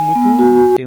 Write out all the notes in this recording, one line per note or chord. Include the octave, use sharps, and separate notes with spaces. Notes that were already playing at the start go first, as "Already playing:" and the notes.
Already playing: G#5
B3
F#4